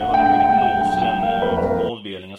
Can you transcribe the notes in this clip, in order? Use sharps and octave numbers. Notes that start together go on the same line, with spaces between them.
D2 F#5
G5
E1 F#5
E1 G5
F#5
D2
F#3 G5
F#3 G5
A#3 F5
A#4
F2 B4
B4
F2 A#4